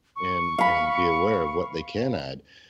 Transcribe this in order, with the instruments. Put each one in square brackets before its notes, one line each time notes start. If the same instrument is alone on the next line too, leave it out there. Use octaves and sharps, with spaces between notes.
[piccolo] C#6
[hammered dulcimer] F5 B5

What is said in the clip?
and and be aware of what they can add.